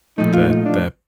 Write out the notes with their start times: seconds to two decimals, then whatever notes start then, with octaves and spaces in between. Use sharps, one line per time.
0.18 A#2 F3 A3 D#4
0.33 F4
0.50 D#4
0.65 D4